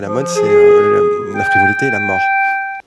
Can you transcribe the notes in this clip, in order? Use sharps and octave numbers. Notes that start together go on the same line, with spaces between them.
F3
G#4
G5